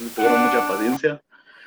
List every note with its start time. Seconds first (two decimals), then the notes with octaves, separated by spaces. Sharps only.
0.19 D4 F#5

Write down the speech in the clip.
Le tuvieron mucha paciencia.